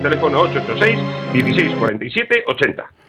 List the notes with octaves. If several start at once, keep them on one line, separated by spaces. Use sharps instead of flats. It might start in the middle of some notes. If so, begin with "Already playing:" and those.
Already playing: F2 C#3 F3 E5
F5
C#3 G3 C#4 C6
C#3 E3 G#3 C4